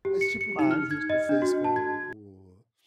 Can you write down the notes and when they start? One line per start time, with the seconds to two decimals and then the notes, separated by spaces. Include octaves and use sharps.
0.05 G4
0.21 C#7
0.41 C#7
0.59 D#4
0.71 F6
0.91 G#6
1.10 D#5
1.29 D4
1.42 F#4
1.64 A5
1.76 G#6